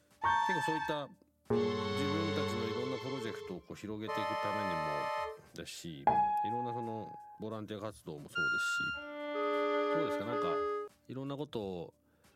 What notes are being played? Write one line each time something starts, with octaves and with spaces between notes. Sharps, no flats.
A5 A#5 C#6 G6
G2 A#2 G#4 A4 C#5 F#5 C6 C#6
A4 D5 D#5 C6
G#5
F6
D4
G#4
G#4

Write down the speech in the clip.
結構そういった自分たちのいろんなプロジェクトをこう広げていくためにもだしいろんなそのボランティア活動もそうですしどうですか？なんかいろんなことを